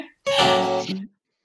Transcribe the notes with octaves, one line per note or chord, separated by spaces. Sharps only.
C#5
A2 F#3 A#3 C#4 D4 D5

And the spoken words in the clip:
Merci.